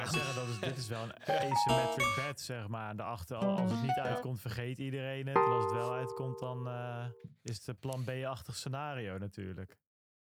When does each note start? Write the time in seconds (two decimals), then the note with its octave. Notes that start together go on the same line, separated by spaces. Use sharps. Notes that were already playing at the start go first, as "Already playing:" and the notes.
0.14 F#4 E7
1.29 C#5 G5
1.51 G#5 A#5
1.69 A#3 D#4 E4
2.00 C#5 D6 C#7
3.42 G3
3.58 F#3
3.71 A#3
3.89 F#5
4.05 B3
5.36 G4 A#4 A5 C6 D#6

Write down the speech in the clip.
net zeggen, dat is, dit is wel een asymmetric bet, zeg maar. Aan de achter, als het niet uitkomt, vergeet iedereen het. En als het wel uitkomt, dan eh, is het plan B-achtig scenario natuurlijk.